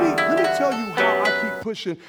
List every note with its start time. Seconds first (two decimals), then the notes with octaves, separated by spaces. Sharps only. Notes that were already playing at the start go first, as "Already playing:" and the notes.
Already playing: E2 D3 G3
0.18 E4
0.37 G4
0.44 F#4
0.72 A4
0.97 F#2 F#3 B3 G4
1.25 B4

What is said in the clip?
me, let me tell you how I keep pushing